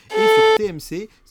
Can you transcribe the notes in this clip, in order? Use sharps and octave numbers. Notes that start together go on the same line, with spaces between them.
A4